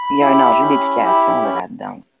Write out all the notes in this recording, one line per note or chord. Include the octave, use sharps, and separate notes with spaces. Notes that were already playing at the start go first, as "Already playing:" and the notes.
Already playing: B5
E4 G4
C#4
E4 G4
C#4